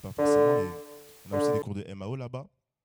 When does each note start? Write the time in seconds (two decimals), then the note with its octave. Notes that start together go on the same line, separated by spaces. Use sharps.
0.18 D3
1.33 D3